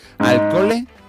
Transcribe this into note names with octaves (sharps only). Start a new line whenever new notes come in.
G#2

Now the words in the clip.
al cole